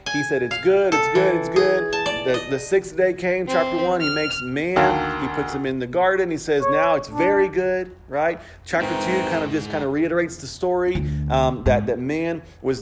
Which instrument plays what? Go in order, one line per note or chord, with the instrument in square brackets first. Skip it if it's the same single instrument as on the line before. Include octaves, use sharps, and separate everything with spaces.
[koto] G#5
F5
A4
E3
G#4
A5
D5
D#5
[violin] C4
F6
[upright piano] D2 D#3 A#3 F5 G5 A5
[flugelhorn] C#5
D4
[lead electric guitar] G#2 [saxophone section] D#3 E3 C4
[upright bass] D2
G#2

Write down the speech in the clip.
He said, It's good, it's good, it's good. The, the sixth day came, chapter one, He makes man. He puts him in the garden. He says, Now it's very good, right? Chapter two kind of just kind of reiterates the story um, that, that man was